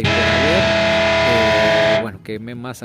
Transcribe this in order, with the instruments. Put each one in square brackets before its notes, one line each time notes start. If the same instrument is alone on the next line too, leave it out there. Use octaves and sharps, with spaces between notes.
[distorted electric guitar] G#3 E4